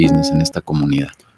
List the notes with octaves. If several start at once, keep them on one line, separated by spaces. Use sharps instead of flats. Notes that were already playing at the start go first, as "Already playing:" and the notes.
C#4